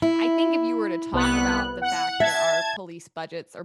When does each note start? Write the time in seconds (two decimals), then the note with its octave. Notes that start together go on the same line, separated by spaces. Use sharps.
0.02 E4
1.13 C2 B3 F#6
1.82 F#5
2.20 E5 A5 G#6